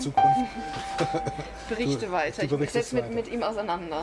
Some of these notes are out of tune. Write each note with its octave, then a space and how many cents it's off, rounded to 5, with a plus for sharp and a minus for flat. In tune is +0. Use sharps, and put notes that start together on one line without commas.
G5 -5